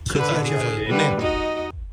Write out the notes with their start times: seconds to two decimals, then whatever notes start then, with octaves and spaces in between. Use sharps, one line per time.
0.16 D3 B4
0.45 G#4
0.89 D3 G3 B4
1.21 D#4 F#4 D#5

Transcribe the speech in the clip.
Soția adică ce net?